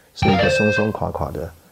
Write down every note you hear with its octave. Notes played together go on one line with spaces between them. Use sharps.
G5
A#4
F5
D5
C5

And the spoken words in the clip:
是一个松松垮垮的